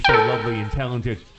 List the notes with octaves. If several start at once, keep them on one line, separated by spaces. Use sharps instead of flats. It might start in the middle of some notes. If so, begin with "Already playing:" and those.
A4 A#4 G5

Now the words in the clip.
so lovely and talented